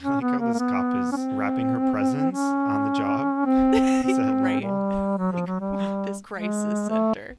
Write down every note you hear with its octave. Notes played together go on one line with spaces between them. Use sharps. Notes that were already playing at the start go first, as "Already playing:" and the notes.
C#4
B3
A#3
A#3
B3
C#4
C4
C#4
C4
C4
G3
F#3
F3
F#3
G3
G#3
A3